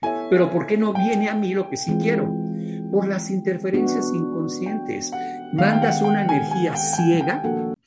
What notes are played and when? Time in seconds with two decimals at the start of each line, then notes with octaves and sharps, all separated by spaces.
0.02 B3 E4 A4 C#5 E5 G#5
0.95 G5
1.88 E3 G#3 C4 F4
3.74 B3 D4 F#4
4.66 G5
5.12 F#5
5.58 D#3 G#3 B3 F5
5.73 G5
5.82 F#5
6.04 G5
6.29 G#5
6.51 G#5
6.75 G5
6.93 G5
6.98 G#5
7.21 G5
7.43 F3 A#3 D4 F#4 A4 F#5